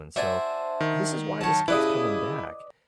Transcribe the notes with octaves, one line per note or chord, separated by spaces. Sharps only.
D4 F#4 C5 D5 E5 G#5
D#3
F#3 C#5 A5 C#6
C#3 E4 G4 B4 D5 D#5 D6 D#6